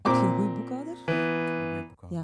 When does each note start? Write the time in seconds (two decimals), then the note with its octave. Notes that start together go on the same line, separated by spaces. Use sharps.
0.05 A#2 C4 D6
1.08 E3 B3